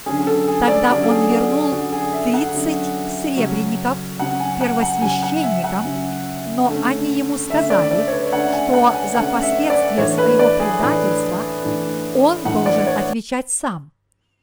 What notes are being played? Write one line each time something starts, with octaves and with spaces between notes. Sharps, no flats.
D3 F#3 C#4 G#4
A4
G#4
D5
D3 F#3 C#4 D5
A4
G#4
F#4
G#4
D3 F#3 C#4 F#4
G#4
E5
F#5
D3 F#3 C#4
C#3 F#3 C#4
C#3 F#3 C#4 F#5
G#5
F#5
F#5
C#3 F#3 C#4 G#5
F#5
E5
F#5
C#3 F#3 C#4
D3 A3 C#4
D3 A3 C#4 E5
D5
D5
C#5
B4
D3 A3 C#4 F#5
G#5
F#5
G#5
D3 A3 C#4 F#5
E5
D5
A2 E3 A3 D4 C#5
B4
D5
G#4
A2 E3 A3 D4
A2 E3 A3 D4
A2 E3 A3 D4 F#5
D5
C#5